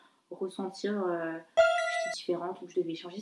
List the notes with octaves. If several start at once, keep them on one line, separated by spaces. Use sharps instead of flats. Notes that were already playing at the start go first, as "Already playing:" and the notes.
E5 F5 F6
B6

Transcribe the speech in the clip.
ressentir que j'étais différente ou que je devais changer.